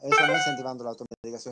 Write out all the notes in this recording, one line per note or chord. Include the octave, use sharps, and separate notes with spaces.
A4
G5
F#5
C5
F#5